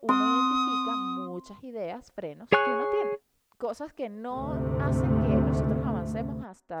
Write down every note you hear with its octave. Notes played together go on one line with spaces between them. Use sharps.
C4 C6 D#6
G#4 C#5 G#5 C#6 F#6
D2 G#2 C3 A3